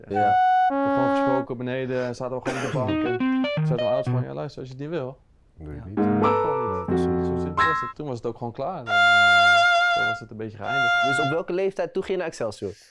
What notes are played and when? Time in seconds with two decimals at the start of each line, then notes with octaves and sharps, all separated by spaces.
0.16 F#5
0.70 C#4
2.88 D#4
3.06 F#4
3.20 C4
3.44 D5
3.57 D#3
3.78 D#5
4.07 B2
5.97 G#2 G#3 A#3
6.22 A4 B4 A#5 D6 E6
6.88 F2 F#4
7.57 C6 E6 G#6 A#6
8.90 F5
10.67 F5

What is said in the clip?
En Ja. toen hebben we gewoon gesproken beneden en zaten we gewoon op de bank. En toen zeiden mijn ouders gewoon... Ja, luister, als je het niet wil, Doe je Ja. niet. dan doen we het gewoon niet. Ja, precies. Zo simpel was het. Toen was het ook gewoon klaar. En eh, zo was het een beetje geëindigd. Dus op welke leeftijd toen ging je naar Excelsior?